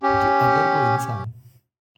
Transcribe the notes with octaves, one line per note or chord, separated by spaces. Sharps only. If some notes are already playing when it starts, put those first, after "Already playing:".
C#4 G4